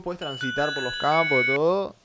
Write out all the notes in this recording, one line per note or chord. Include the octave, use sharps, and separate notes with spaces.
F#7
F#6
G#6
G#6
F#7
C#7
C#7